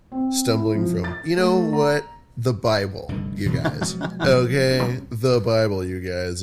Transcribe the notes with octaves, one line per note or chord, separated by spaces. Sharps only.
C4
E4
F3
A6
A3
A#5
F1 G2 D3 D#3
A#2 D#3 E3 C4
A2 D3 D#3
B2 F3 F#3 G#3
A2 F3 F#3 B3
C2 C3 C4 C#4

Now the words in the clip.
stumbling from. You know what? The Bible, you guys. okay, the Bible, you guys.